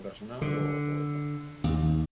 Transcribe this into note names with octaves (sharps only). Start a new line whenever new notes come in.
D3
D#2